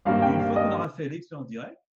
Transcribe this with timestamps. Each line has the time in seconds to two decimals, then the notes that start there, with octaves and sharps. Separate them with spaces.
0.05 G#1 G2 G3 A#3 F5
0.22 G5
0.40 F5
0.56 D#5